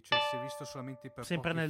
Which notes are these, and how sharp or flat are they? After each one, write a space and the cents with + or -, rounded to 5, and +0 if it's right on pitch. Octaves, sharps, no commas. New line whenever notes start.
D5 +0 A5 -10